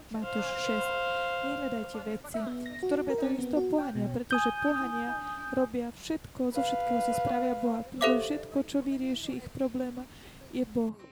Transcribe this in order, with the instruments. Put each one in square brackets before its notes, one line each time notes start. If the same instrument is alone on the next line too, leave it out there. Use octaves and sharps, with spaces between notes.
[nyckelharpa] C5 F5
[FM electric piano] E5
B3
A#6
F#4
A#4
C4
B3
F#4
G5
B2
G#5 D#6 G6
[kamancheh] B4 F5
[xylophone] G4 A4 C5 E5 F5 D6